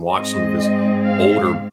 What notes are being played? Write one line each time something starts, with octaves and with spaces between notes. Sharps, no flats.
G#2 G#3 C4 D#5
F5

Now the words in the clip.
watch some of his older